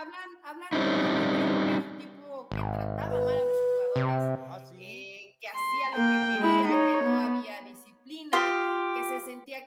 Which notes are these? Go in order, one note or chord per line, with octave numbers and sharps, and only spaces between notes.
G3 C4 C#4 D#4 E4
G#1
B4
C3
C6
A#3 G5
G#3 E4
D#4 C#5
B3
F4 G4 C6 D#6